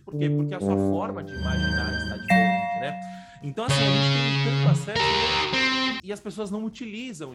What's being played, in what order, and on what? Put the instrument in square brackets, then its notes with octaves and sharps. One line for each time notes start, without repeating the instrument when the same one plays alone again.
[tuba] D3
G2
[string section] D#2 G#2 F#3 G6
[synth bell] F#3 F5 A#6 C7 E7
[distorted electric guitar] C#3 C#5
G4 A#4
C4